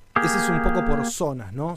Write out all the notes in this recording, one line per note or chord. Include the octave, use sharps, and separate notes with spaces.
A#3 G4 G#4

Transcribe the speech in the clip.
ese es un poco por zonas, ¿no?